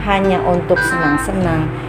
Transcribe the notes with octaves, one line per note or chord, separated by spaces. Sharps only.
B4 G6
C4